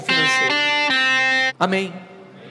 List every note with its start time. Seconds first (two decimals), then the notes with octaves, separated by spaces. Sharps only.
0.09 C4
0.50 D4
0.90 C4